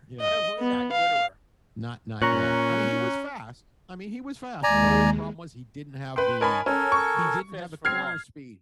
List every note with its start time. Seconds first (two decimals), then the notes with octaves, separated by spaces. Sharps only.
0.20 D#5
0.59 B3
0.92 F5
2.22 A#2 C#4 A#5 C#6 F#6
4.63 D#2 G#3 D5 G#5 A#5
6.16 B4 G5 C6
6.41 A#4 C#5 D#5 G#5 A5 B5
6.66 C#4 A4 A#4 G#5
6.92 C#6
7.85 C4 F6 G#6 C7